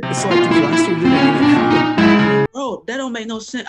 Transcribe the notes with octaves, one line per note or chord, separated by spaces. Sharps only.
C3
B2
A#2 F4
E4
E4
A2 C4
A#2 C#4
B2
D4
A#2
D#4
G#2 E4
C#3